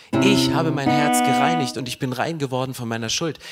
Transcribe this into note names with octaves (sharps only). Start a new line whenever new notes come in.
C3 C#4 E4
B3 D#4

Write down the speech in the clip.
ich habe mein Herz gereinigt und ich bin rein geworden von meiner Schuld?